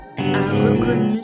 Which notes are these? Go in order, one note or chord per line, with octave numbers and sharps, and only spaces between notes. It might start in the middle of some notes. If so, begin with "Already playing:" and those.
G2 C#3 F#3 B3
G#2 C#3 F#3 B3
A#2 C#3 F#3 B3